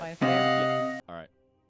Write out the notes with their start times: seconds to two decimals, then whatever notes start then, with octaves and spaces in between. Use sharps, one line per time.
0.22 C3 D#5 F5 F#5